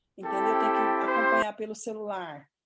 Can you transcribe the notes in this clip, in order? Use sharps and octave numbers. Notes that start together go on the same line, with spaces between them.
C4 E4 G4 A4
C5